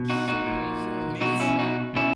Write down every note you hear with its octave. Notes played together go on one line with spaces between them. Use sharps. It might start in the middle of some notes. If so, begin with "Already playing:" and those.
Already playing: B2
D#4 F#4
D#4 F#4
A#2
B2 D#4 F#4
C#4 E4
D#4 F#4
B2 C#4 E4